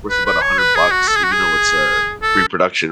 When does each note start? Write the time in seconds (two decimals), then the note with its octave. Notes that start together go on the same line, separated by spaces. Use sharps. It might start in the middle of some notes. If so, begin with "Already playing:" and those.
0.10 B4
0.26 B4
0.42 C#5
0.59 B4
0.75 G#4
0.91 F#4
1.08 A4
1.16 G#4
1.24 F#4
1.32 G#4
2.23 A4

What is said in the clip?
worth about a hundred bucks, even though it's a reproduction,